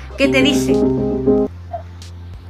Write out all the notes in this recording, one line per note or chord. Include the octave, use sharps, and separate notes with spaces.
C3
G#3 C4 G#4
C3
G#3 C4 G#4
C3
G#3 C4 G#4
C3
G#3 C4 G#4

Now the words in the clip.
¿qué te dice?